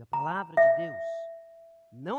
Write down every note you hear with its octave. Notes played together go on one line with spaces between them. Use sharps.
A#5
E5